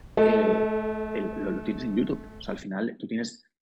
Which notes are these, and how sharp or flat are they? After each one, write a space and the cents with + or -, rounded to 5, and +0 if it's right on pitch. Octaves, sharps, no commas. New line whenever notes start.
A3 -30 A4 +0 D#5 +25